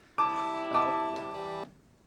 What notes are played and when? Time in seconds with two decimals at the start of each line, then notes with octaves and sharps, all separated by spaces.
0.18 C3 G3 E4 A5 D6
0.74 A5 D6
1.31 E3 G3